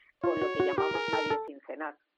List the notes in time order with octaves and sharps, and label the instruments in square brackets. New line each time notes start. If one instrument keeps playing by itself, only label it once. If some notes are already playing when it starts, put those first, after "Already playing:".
[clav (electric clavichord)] F4 [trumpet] C#5
[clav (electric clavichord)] F#4
F#4
[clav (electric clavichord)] G4 [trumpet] A#4
[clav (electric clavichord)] G#4
A4
A4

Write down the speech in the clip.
con lo que llamamos Nadie sin cenar,